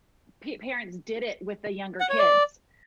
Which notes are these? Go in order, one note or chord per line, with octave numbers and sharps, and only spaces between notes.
F#5
C#5
D5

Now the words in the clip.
p- parents did it with the younger kids,